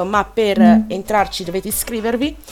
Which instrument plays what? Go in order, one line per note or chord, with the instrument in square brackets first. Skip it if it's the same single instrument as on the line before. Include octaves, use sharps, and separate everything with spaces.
[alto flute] A3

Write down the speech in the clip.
ma per entrarci dovete iscrivervi.